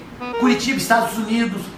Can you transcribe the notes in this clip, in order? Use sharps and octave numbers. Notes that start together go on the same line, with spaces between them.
B3
A#4
G#4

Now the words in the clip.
Curitiba, Estados Unidos.